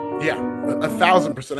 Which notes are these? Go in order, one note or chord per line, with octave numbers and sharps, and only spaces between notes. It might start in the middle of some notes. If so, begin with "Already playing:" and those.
Already playing: D4 A#4
F#4
B3
D4
A3
D4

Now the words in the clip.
Yeah, a, a thousand percent.